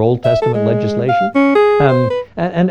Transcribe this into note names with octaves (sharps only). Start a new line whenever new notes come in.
E5
A4
G#3
F5
C#4
G#4
C5
B4